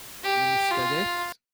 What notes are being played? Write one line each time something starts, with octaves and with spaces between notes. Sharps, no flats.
G4
F4